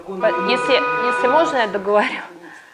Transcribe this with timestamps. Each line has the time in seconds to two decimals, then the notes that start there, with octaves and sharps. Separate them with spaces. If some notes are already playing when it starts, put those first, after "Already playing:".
0.22 B4 D#6